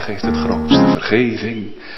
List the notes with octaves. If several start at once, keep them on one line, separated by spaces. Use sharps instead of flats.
D#2
C#3 F3 G#3 C4